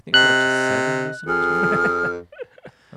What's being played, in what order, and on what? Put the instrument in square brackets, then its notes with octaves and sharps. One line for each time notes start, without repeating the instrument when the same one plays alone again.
[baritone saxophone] C3 [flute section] D#5 [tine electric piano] F#6
[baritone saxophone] F2 [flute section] G#4 D#6 F6